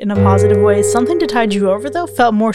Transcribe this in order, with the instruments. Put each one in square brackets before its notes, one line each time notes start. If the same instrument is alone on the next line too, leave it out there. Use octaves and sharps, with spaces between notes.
[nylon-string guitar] G2 [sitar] G#3